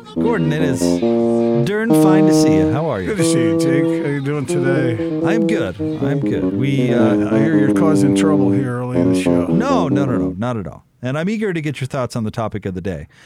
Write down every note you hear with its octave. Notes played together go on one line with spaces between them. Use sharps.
E2
E2
F2
F2
A#2
D#3
E3
F3
F3
D#3
E3
E3
D#3
E3
D#3
C#3
G#2
G2
F#2
G2
B2
A#2
A2
G#2
A2
G#2
G#2
G2
F2
F#2
F2
E2
F2
G2
F2
F#2